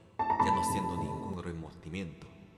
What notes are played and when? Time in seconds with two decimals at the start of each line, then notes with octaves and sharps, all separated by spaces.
0.19 A5
0.30 A#5
0.39 F1 A5 B5
0.69 F1
0.98 F1